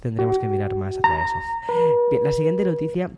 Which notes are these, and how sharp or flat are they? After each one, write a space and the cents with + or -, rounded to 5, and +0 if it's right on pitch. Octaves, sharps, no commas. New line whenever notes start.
F#4 +40
A#5 -20
B4 -45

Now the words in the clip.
tendremos que mirar más hacia eso. Bien, la siguiente noticia